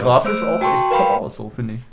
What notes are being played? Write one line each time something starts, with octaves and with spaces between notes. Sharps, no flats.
A3 C5 E6 D7
F#4 G5 A5 C6 C#6
A#4 B4 F5 G5 B5